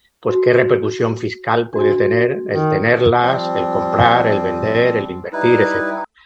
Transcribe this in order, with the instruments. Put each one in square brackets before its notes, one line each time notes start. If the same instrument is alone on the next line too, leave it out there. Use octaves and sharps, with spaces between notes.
[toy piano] F#4
D4 F#4 D#5
[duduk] D#3
[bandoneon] F3 G3 C4
G3 D#4 E4 B4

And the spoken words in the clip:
pues qué repercusión fiscal puede tener el tenerlas, el comprar, el vender, el invertir, etcétera.